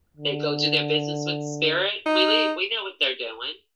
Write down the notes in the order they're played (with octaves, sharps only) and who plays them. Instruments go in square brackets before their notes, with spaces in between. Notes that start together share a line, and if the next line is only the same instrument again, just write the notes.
[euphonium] D3
[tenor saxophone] D#4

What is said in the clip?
They go do their business with spirit. We leave. We know what they're doing.